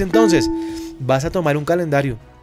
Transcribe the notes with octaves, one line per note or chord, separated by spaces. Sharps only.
E4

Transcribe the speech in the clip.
Entonces, vas a tomar un calendario